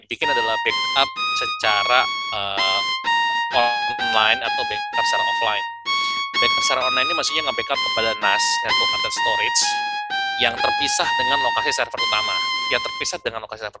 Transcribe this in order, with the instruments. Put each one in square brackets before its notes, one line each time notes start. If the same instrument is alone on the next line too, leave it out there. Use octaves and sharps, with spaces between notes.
[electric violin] A#5
C6
D#6
C#6
C6
A#5
G#5
G5
G#5
A#5
C#6
C#6
D#6
C#6
C6
A#5
C6
A#5
G#5
G5
G#5
A#5
C6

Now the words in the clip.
dibikin adalah backup secara uh, online atau backup secara offline. Backup secara online ini maksudnya nge-backup kepada NAS, Network Attached Storage, yang terpisah dengan lokasi server utama. Yang terpisah dengan lokasi server